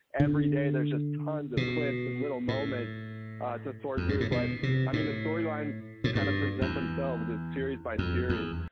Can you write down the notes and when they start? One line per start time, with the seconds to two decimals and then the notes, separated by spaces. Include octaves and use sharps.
0.20 D3
1.57 B2
2.48 A2
3.97 F2
4.09 G2
4.20 A2
4.32 B2
4.63 C3
4.93 A2
6.04 A2
6.15 G2
6.61 E2
7.98 F2
8.29 E2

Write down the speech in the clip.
every day there's just tons of clips and little moments uh, to sort through. But I mean, the storylines kind of present themselves as series by series.